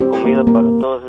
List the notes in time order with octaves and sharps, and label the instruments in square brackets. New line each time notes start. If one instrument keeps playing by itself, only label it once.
[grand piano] C4 [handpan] G4
[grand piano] A#3
[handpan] A#3 [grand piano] A#4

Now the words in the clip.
comida para todas